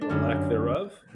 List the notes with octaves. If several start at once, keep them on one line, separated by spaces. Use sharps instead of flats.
D4
G1 F#2 D3 C#4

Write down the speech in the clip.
or lack thereof,